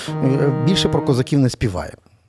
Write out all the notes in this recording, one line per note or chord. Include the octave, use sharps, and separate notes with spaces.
D#3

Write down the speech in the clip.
е, більше про козаків не співає.